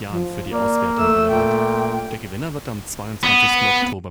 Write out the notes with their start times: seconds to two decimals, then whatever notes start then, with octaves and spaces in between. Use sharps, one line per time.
0.11 F3
0.52 A#3 D5
0.98 A3 E5 E6
1.31 A#2 G5
3.23 B3